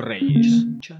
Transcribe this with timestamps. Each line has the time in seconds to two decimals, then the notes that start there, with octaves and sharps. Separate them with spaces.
0.21 C#4
0.29 D3
0.36 A#3